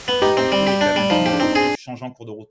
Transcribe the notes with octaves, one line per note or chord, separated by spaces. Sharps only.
B3
D#4 G4
C4
G3
G4
D4
G3
F3 D#4
G4
D4
C4 D#4
D4 G#4